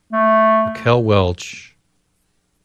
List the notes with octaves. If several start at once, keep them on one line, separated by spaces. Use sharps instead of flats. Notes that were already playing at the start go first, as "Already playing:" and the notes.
A3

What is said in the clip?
Raquel Welch,